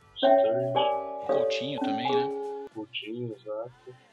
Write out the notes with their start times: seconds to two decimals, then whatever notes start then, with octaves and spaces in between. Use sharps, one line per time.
0.22 C#4 C#5 E5 G5
0.75 G4 A#4 D5 G#5 A5 D6
1.29 G4 A4 C#5 D5 F5 D#6
1.78 C#4 A5
2.05 G#4 G#5